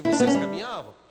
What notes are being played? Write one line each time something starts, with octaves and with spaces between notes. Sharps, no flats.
E4
D4
B3
C#4
G3